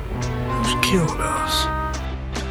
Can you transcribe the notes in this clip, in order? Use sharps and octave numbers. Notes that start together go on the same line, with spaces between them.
B2
C6
D#4